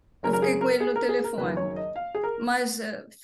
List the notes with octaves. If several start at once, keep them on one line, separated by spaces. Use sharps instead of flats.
G#1 F#2 C#3 A#4
A#4
G#4
A#4
G#4
A#4
G#4
A#4
F#1 F#2 D#3 B4
C#5
D#5
F5
G#4
A#4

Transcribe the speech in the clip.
Eu fiquei com ele no telefone mas é,